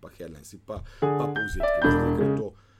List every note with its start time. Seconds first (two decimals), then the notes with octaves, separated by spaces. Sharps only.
1.02 D3 G#4
1.36 G6
1.60 D5 E5
1.82 E1 D4 B5 G6
2.18 C#3 G#3